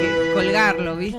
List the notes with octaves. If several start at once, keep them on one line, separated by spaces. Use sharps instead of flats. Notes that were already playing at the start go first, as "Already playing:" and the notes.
Already playing: E3 B4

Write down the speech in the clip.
Que colgarlo, ¿viste?